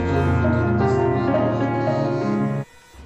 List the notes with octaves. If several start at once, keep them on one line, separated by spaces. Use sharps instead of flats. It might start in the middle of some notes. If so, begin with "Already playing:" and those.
Already playing: F2 A#3 C#4
C#3
A#2
A#2 D#4
G#3 F4
C3 G4
C3 F4
G3 F4
C#4
A#2 D#4
F4
C#4
F3
C#3 D#4
F4
G#3
C#3